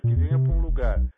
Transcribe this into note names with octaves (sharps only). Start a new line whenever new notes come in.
A#2
E2
C3
G1
E1
F#1
B1